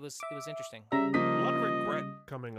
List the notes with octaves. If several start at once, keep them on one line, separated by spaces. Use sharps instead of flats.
E5 D6
C#3 G3 E5 A#5 A#6
F3 A#3 D#5 B6